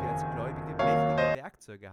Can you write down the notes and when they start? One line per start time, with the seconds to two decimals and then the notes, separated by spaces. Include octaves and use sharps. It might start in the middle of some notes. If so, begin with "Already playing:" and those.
Already playing: F#1 F2 D#3 F#3 G#5
0.79 D#2 D#3 F#3 A#3 C#5 F5
1.18 C5 D#5